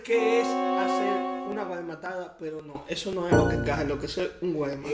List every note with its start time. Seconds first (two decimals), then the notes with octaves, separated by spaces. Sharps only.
0.14 C4 F#4 C#5
3.32 A#1 F2 A#2 F#6